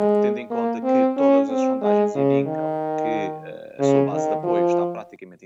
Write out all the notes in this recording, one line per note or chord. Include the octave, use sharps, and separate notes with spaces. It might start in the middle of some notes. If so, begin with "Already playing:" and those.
Already playing: G#3
A#3
C4
C#4
C4
G#3
C#3
D#3
C#3
D#3
F3